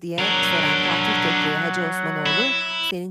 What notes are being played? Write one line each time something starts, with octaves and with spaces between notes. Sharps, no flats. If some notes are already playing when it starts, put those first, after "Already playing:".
F#3 D4 A#4 F#5
E4